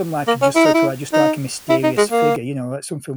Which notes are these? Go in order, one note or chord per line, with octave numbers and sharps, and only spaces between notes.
A#3
C#4
E4
D#4
E4
D#4
E4
D#4
G#3
A#3